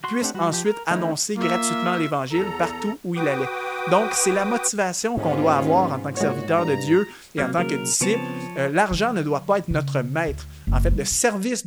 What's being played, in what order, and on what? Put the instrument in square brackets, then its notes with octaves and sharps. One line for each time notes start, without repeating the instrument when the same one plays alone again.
[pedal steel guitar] F#4 C6
A3 C4 D4 G4 F#5
G3 F#4
F3 G4
A#4
D#3 A3 C#4 D#4 E4
[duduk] A#3 [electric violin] F4 E5
[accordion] E2 A4 A#5
F#4 B4 G5 D6 D#6
[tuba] D#2 [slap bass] G#2 [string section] B3 C#4 F4
[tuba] A#2 [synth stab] G#3 C#5 [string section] F#4
[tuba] G2 [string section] A#5
[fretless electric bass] C3 F#3 C4 [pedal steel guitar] A#3
[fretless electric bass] C#3 F#3 A#3 [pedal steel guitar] A#4
[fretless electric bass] C#3 B3 C4 [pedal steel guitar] F3 C#5 A5
[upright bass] D3 F#3
C#3
D2
F#1
G3
D#4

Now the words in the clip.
puisse ensuite annoncer gratuitement l'Évangile partout où il allait. Donc, c'est la motivation qu'on doit avoir en tant que serviteur de Dieu et en tant que disciple. Euh, l'argent ne doit pas être notre maître. En fait, le service